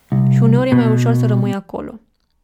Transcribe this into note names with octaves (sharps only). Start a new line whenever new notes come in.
C2
B2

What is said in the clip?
Și uneori e mai ușor să rămâi acolo.